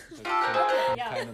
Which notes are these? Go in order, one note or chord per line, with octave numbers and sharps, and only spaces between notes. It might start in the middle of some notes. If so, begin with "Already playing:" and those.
F4 G4 A4
C4 A#4 D5 F#6
G#4 C5 E5
C5 A#5 F#6